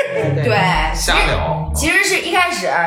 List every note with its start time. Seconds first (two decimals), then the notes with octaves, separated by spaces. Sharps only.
0.23 C#3
0.44 A#2
0.57 E3
0.74 F1
1.08 D#1
1.32 E2
1.47 D#3
1.68 D2